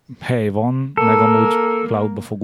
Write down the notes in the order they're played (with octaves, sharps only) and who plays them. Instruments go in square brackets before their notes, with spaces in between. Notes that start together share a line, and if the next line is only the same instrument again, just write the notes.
[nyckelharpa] A#3 A#4 [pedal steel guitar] A4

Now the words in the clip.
hely van, meg amúgy cloudba fog